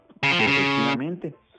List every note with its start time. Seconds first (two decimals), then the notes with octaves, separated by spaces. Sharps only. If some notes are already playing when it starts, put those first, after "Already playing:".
0.23 C#3
0.31 F3
0.39 A2
0.47 C#3